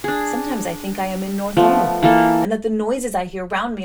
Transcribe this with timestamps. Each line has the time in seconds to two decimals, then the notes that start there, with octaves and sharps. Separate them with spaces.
0.04 D4 G#4
1.57 F3 A3 B3
2.03 E3 A#3 A4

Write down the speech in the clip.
Sometimes I think I am in Northumberland, and that the noises I hear round me